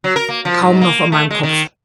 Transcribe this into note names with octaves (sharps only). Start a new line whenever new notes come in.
F#3
A#4
A#3
F3
G#2
A#3
A3
G#3
D#3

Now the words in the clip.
kaum noch in meinem Kopf.